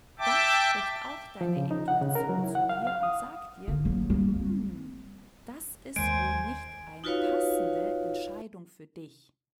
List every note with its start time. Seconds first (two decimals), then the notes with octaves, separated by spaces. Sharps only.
0.19 E5 G5 A5 D6
1.41 F3
1.57 C#3
1.71 D#4
1.88 F#5
2.01 C#3
2.15 A#4
2.29 F#3
2.43 E4
2.55 F#5
2.69 F5
2.87 F5
3.03 D#6
3.68 D3 D#3
3.85 F#3 A#3
4.10 G3 A#3
4.36 C4
5.96 D#2 G#3 C5 G#5 D7
7.04 D#4 F4 F#4 B4 C#5 F5